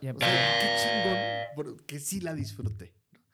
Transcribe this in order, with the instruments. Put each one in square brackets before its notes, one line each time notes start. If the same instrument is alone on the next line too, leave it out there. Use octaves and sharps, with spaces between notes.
[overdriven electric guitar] D5 F5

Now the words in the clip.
Ya o sea, y qué chingón, porque sí la disfruté.